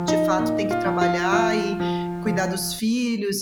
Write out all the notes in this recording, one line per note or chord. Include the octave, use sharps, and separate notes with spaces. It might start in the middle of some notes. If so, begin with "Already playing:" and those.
Already playing: F3
D#4
A#2 D#4
F4
F3
F4
F3 F4
F3
F3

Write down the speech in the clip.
de fato têm que trabalhar e cuidar dos filhos